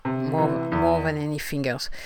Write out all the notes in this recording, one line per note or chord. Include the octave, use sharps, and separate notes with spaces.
C3
E3
E2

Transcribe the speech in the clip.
more more than anything else.